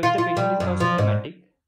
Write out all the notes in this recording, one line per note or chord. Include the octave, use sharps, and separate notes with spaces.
F4
F4
G3
F#2
F3
G#2